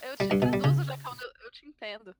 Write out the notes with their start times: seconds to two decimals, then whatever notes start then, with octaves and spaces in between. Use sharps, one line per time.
0.20 G3
0.31 G2
0.42 B2
0.53 G3
0.64 C#3